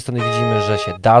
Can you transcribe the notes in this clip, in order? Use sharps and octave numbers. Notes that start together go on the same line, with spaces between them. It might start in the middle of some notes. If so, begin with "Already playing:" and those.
G#4 D#5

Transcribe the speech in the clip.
strony widzimy, że się da